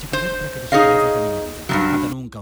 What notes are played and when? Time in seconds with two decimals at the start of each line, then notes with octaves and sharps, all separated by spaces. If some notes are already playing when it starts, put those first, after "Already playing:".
0.13 C5
0.72 D#4 G#4 C#5 D#5 F5
1.69 G2 B2 F#3